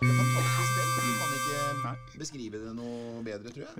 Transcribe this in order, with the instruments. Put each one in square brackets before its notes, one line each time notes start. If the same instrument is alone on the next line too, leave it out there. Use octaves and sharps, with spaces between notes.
[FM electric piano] B2 C#7 [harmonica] C5 D6